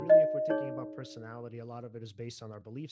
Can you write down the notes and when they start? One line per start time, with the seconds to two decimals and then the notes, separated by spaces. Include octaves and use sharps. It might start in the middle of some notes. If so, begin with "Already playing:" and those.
Already playing: D#4 F#4 C#5
0.10 D#5
0.50 D#4 G#4 C#5